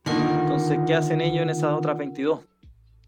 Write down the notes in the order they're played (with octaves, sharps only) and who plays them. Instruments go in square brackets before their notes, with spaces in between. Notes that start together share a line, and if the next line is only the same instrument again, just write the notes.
[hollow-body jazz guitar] D3 D#3 A#3 [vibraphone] F4 A#4 F#5